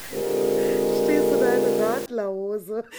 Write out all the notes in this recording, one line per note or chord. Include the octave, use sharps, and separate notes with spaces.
D3 G#3 C4 F4 G4 A#4